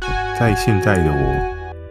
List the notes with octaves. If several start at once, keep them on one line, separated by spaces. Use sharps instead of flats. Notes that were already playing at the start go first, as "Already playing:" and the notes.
F#4 G#5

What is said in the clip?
在现在的我，